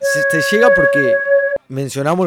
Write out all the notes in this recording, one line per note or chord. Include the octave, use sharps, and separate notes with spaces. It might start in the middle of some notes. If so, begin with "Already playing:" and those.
C#5